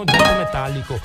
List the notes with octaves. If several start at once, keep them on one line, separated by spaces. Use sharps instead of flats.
G#5
A#5
D#5
G#5